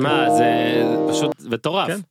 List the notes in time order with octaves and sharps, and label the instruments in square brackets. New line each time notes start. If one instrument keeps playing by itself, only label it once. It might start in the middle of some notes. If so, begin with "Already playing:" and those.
Already playing: [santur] C#5
[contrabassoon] D#3 [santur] F4
[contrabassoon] D#3 [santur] D4
[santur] G3
C4
G3
A#4
D4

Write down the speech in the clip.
שמע זה פשוט מטורף, כן.